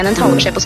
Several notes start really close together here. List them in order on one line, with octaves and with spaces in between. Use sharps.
F3 B3 C#3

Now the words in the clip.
igjen en talebeskjed på